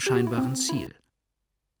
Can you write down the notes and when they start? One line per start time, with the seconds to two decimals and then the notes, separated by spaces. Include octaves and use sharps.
0.06 G4
0.16 F#4
0.27 E4
0.38 C4
0.69 E4